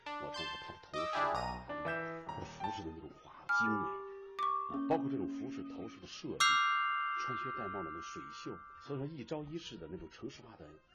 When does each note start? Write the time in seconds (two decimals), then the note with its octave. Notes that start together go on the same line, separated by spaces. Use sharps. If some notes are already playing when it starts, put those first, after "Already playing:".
0.06 D4
0.34 A5 C6 G6
0.93 D#5 D6 E6
1.13 D4 E4 G4 G#4
1.34 B1 A#5 D#7
1.69 D4
1.85 E3 E5 G6 E7
2.26 D#1 A#5
2.60 G5 A5
3.49 G#5 B5 D6 F6
3.66 G4 A6
4.39 C#6 D6
4.70 A#3 C#4
6.40 D6 E6 F6 G6 C7 F7